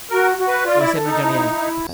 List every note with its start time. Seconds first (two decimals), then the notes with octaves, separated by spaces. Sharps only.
0.10 F#4 A#4
0.38 F#4
0.48 B4
0.66 F4 D5
0.80 E4
0.94 A4
1.07 D#4
1.21 E4
1.50 E4